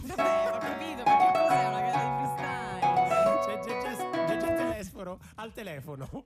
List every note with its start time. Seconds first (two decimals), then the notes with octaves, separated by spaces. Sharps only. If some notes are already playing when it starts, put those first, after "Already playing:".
0.18 G#2 F#3 C#4 E5
0.61 G#2 F#3 C#4
1.06 G#2 F#3 C#4 G#5
1.20 F#5
1.35 E5
1.50 C#3 F#3 B3 F#5
1.93 C#3 F#3 B3 G#5
2.37 C#3 F#3 B3
2.82 C#3 F#3 B3 G#5
2.96 F#5
3.10 E5
3.25 B2 B3 C#5
3.69 B2 B3 B4
3.85 G#4
3.99 F#4
4.13 B2 B3 E4
4.28 E4
4.43 E4
4.58 B2 B3